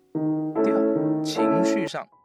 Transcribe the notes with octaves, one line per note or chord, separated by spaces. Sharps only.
D#3
A3 C#4 E4 A4
D#3
A3 C#4 E4 A4